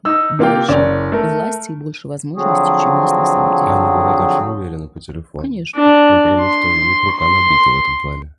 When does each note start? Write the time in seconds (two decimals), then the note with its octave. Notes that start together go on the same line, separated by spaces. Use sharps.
0.05 D#4 E6
0.39 C3 A#3 F4 F5 G5
0.68 F#1 C#4 D5
1.12 A3 A#4
2.36 D3 F3 F#3 C4 F#4 G#4
5.76 D4
6.40 C6
7.16 C6